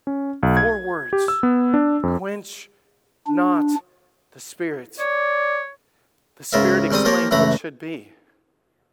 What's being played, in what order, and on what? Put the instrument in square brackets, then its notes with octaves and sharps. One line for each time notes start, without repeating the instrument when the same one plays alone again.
[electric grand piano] C#4
B1
G#6
G4
E6
B3
D4
F2
[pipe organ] D4
[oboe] C#5 [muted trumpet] D5
[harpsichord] C#2 G#2 C#3 F4 A#4 E5
G#2 D#3 G3 C4 D#6
F3 A#3 F4 G4 A#4 C#5
C#2 F#2 E3 A3 A#5 B5